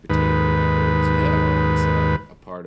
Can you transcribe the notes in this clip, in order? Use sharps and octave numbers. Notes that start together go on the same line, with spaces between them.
D#2 G#2 B4